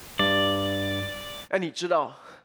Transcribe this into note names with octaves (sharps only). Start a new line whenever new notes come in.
G2 D5